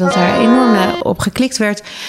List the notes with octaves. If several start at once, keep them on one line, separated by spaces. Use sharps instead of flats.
C#4
G#3 B3 F4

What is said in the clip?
dat daar enorm naar op geklikt werd.